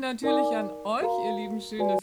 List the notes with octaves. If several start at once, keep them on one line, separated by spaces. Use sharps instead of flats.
D#4 A#4 D5 G#5 D6
F#4 A#4 F5 A#5
F#4 B4 D5 G#5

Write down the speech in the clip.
natürlich an euch, ihr Lieben. Schön, dass